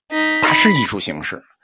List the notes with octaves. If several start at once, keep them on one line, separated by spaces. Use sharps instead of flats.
D#4 B6
B5